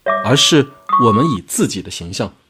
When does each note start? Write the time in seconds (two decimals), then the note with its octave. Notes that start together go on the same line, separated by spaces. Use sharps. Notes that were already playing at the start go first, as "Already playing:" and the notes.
0.06 C#5 E5 D6
0.89 C#6 D#6